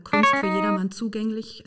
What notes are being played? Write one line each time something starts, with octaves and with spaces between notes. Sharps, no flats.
D4
C#5
C#4
D#4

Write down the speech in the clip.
Kunst für jedermann zugänglich